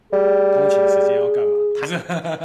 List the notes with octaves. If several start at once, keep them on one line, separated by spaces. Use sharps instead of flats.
G3 G#4